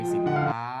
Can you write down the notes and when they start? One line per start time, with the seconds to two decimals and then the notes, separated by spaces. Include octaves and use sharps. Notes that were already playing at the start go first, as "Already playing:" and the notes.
Already playing: F3 G5
0.09 G#3
0.26 D3 F#5
0.36 F5